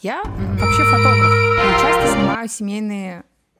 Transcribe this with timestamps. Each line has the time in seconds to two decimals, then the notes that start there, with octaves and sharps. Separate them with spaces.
0.25 A1 F#2
0.60 G#2 A#4 B5 E6 D7
1.57 F3 F4 G4
1.99 C3 G#3 C#4 D5